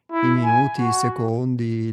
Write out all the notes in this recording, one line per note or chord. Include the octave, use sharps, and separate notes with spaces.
E4
G#5
F#4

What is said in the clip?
i minuti, i secondi,